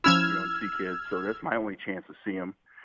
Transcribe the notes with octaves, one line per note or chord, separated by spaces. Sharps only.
F3 C#4 E4 E6 F6 G#6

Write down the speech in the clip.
you know, and see kids, so that's my only chance to see them.